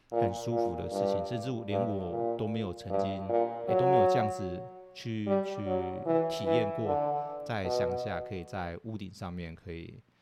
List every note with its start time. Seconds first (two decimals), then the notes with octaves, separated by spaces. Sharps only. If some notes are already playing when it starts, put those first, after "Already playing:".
0.12 A#2
0.52 A#2
0.92 G2
1.71 G2
2.11 A#2
2.90 G2
3.29 A#2
3.68 F#3
5.27 G3
5.66 F#3
6.06 E3
6.46 E3
6.85 D3
7.64 B2